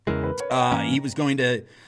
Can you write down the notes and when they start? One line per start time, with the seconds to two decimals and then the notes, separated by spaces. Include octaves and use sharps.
0.07 E2 C#3 E3 G#3 A#4
0.23 B4
0.40 C#5
0.50 D#5
0.61 G5
0.72 G#2 E3 A#3 C#4 A#5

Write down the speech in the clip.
uh, he was going to